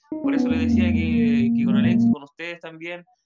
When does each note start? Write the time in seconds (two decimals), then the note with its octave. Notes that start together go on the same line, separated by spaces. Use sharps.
0.12 D#4
0.24 C#4
0.37 B3
0.50 F2 A#3
0.72 F2 G#3
0.95 F3 A#3
1.17 C#3
1.40 A#2
1.63 F#3
1.70 G#3
1.84 A#2 A#3